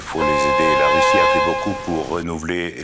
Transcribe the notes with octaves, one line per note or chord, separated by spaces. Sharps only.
C5 G#5